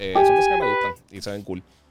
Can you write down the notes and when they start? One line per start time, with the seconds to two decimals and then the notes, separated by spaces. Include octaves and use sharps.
0.15 G4 G#5
0.62 B4